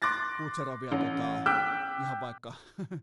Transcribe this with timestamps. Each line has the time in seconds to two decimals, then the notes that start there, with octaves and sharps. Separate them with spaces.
0.02 C6 D6 F#6 A6 A#6
0.92 A1
1.46 G5 D6 E6 F#6 G6 B6